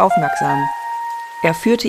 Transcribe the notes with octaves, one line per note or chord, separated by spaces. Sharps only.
F5
G5
G#5
A#5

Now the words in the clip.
aufmerksam. Er führte